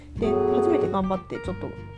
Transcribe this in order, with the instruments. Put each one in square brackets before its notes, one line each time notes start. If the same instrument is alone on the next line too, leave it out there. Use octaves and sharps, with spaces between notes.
[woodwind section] A2 F#3 B3 F#4 G#4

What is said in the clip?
で初めて頑張ってちょっと